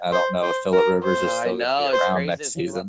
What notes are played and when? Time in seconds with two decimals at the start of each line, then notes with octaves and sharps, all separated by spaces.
0.12 C5
0.42 C5
0.73 A#4
1.03 C5
1.93 C5